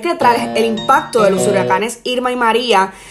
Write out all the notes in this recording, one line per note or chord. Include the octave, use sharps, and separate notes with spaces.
A#2
A#5
F#3
B2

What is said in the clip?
que tras el impacto de los huracanes Irma y María,